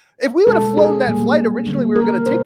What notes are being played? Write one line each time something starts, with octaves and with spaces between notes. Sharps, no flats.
B2 G#3 A4
G#4
A#2 G3 A#3
D3 G3 A#3
A#4
B2 G3 C5